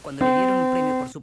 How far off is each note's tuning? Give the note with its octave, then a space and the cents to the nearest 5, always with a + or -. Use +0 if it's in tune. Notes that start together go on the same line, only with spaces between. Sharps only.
C4 -30